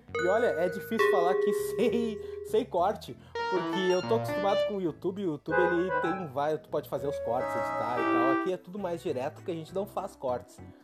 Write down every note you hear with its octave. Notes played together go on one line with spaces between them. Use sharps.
A#4 F#6
G4 G#4
A#4
E3
A4
F6
A#2
D4
D5
G#4 B4 C5
C#5
D#3 B4 C5 B5
D3 G5 G#5 E6
C#5
C#4 D#4 E5
E4 G4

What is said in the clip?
E olha, é difícil falar aqui sem, sem corte, porque eu tô acostumado com o YouTube. O YouTube ele tem vários, tu pode fazer os cortes, editar e tal. Aqui é tudo mais direto, que a gente não faz cortes.